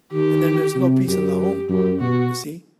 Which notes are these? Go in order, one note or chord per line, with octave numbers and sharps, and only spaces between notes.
D#3 G4
C3
F#2 G4
G4
F#2 G4
B2 F#4